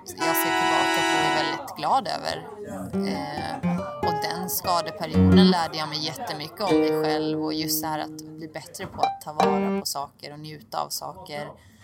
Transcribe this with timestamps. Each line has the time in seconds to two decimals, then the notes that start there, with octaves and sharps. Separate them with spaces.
0.20 E4 F#4 F#5 G#5 A#5 B5
2.93 G3
3.14 C#4
3.37 G5
3.63 F3
3.78 D5
4.03 G#4
4.64 D#5
5.14 F#2
5.32 F#3
6.67 D#3 B4 A#5 D6
9.03 G5
9.40 G3 A#3 G5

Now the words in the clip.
jag ser tillbaka på och är väldigt glad över. Eh, och den skadeperioden lärde jag mig jättemycket om mig själv och just så här att bli bättre på att ta vara på saker och njuta av saker.